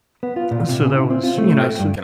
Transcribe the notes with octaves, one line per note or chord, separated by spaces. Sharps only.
B3
F4
A#2
C3
C#3
E4
C4
F4
A3
G5
G2